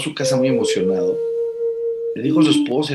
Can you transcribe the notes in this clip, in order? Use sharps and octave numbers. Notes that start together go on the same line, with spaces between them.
C5
A#4
A4
A#4
D#4
D4